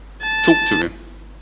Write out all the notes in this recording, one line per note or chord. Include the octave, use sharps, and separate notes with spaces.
A5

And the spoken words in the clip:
Talk to Him,